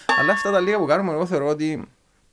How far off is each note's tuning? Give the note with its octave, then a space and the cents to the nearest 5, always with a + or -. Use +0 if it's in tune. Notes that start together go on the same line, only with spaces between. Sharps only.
C#5 +0 A5 +40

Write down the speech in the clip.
Αλλά αυτά τα λίγα που κάνουμε, εγώ θεωρώ ότι